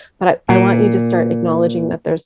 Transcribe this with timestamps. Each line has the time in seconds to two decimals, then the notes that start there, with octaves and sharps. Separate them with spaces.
0.49 A#2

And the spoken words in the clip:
but I, I want you to start acknowledging that there's